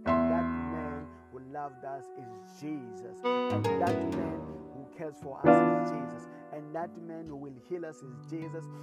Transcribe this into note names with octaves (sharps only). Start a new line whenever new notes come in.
E2 E5 C6
B3
G#2
F#2 G#4 A#4
B3 E4
D#2
E3 B3 D4 F4